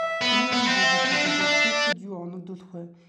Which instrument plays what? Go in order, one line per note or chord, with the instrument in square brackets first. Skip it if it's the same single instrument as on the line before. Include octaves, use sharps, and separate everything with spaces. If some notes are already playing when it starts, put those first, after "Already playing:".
Already playing: [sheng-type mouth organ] E5
[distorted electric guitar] B3
[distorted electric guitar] B3 [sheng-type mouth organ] F#5
[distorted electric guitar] C4
[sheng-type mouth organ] F#5
E5
F#5
[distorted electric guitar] C4
[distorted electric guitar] D4 [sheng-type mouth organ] F#5
[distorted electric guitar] D4 [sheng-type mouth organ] E5
[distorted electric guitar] D4 [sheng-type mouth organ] D5
[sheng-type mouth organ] E5
D5